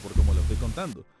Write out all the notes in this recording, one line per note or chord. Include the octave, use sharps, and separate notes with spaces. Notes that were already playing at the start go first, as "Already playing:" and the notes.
D#1 D2